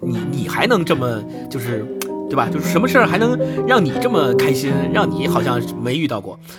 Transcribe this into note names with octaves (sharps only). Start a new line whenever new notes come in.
F3
D3
F3
F3
D#4
B2
D#4
B3
G3
C4
G3
D#4
G3
F2
F2
G3
D#3
D#3
C4
G4
C3
B3
G3
C3
G3
F2
D#3
G3
F3
D4
F4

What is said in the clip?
你你还能这么就是。对吧？就是什么事儿还能让你这么开心，让你好像没遇到过，